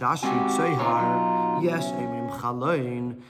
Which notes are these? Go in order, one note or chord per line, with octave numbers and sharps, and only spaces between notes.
G#3 C4 F#4 G4 G#5
B3 C4 D#4 F4 C#5
B2 F#3
C#4